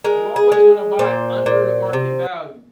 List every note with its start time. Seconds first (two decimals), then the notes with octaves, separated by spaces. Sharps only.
0.05 G#3 A#4
0.36 G#4
0.52 G#3
0.99 A#2 C5
1.46 A#2
1.93 C3